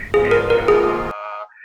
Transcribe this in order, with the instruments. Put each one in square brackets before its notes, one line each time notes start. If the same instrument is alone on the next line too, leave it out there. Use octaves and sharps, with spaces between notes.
[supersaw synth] G#2 F3 B3 F4 [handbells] G#4
[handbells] A#4
A#4
[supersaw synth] G#2 D#3 A#3 F4 [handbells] G#4